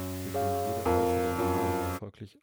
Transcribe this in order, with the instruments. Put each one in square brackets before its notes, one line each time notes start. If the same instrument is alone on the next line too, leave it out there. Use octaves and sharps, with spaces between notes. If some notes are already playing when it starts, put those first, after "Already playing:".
Already playing: [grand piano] F#2
[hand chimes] G#4 C#5 F5
[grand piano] F2 [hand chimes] F4 A#4 F5
[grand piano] F#2 [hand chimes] F4 A#4 F5